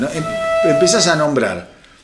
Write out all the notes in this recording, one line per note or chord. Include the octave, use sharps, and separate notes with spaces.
E5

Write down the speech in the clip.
¿no? Em- Empezás a nombrar.